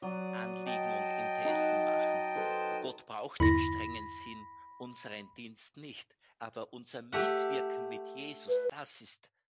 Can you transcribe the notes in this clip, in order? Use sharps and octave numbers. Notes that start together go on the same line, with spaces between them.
F#3 D5 D#6
D#5 G5 A5
D#4 F#4
A4 B4 C5
E2 G2 D3 E4 B5 A#6
A3 G4 F#5
B4